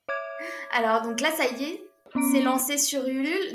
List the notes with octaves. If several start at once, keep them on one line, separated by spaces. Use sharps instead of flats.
C#5 E5 D6 G#6
B3 C#4 A#5 D7